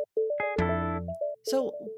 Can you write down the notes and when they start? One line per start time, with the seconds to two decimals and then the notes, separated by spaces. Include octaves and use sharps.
0.40 G#4
0.58 F2 D4 E4 A4